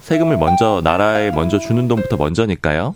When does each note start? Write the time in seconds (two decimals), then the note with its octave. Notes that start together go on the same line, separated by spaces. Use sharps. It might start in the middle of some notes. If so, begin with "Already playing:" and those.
0.13 E5
0.47 G5
0.88 A5
1.15 F5
1.33 E4
1.97 C5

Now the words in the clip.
세금을 먼저 나라에 먼저 주는 돈부터 먼저니까요.